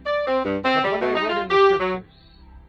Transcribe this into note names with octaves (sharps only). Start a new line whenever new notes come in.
D5
C4
G2
C4
G3
B2
D#4
F4
G4
F#3